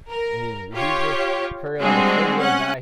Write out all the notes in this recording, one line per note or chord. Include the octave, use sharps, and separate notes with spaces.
A#4
F4 G4 C#5
G3 G#3 C4 D4 F#4 G#4
C#4 F#5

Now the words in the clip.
he's he's just for like a forty year old guy.